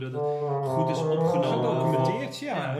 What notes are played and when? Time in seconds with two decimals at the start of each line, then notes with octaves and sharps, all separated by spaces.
0.12 D3
0.40 D3
0.48 C#3
0.60 C#3
0.66 C3
0.84 C3
0.96 E3
1.02 D#3
1.16 E3
1.29 F3
1.43 C3
1.57 B2
1.75 C3
1.92 C3